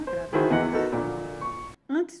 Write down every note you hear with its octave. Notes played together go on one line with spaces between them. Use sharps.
C5
D#3 E4 F#4 G#4 C5
E2 E3 D#5 F#5
B3 D#4 F#4 A4 A#4
A#2 D3 F3
C#6